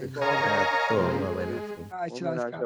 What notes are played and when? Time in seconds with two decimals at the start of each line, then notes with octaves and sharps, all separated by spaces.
0.21 A#4 C#5 D#5 F5 G#5 A#5
0.97 C3 F3 G#3 A#3
1.15 G#3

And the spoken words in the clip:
Você coloca né? uma É, toma, vai. Ah, te lascar.